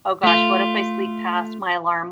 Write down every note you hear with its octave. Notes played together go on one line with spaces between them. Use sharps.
A3 F4